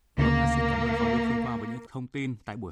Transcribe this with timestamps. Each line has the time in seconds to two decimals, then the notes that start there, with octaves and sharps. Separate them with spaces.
0.18 D2 C#3 A#3